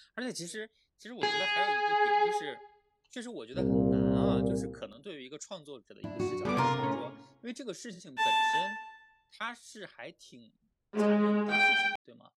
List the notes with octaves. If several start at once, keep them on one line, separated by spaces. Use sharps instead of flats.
G#4
C2 A#2
D4 E4
F#4
D3 G3 B3 G#4 D6
C3 F4 A#4
A2 C#4
A5
G#3
G5